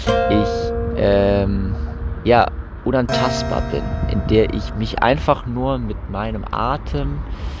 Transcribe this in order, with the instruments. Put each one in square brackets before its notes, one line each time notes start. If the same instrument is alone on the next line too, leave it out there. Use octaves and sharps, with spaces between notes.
[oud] A#3 C5
[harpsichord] C3 A#3